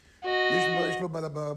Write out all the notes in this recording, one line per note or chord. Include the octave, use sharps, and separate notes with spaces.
F#4 D#5